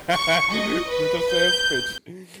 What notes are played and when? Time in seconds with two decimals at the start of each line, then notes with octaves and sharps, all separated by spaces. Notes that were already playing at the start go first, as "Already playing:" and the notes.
0.14 C#6
0.51 D#5
0.89 B4
1.30 G6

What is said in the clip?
Guter Sales Pitch.